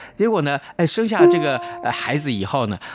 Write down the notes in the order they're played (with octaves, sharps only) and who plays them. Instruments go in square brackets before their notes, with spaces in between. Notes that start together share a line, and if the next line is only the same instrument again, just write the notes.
[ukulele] F4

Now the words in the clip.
结果呢，哎，生下这个呃孩子以后呢，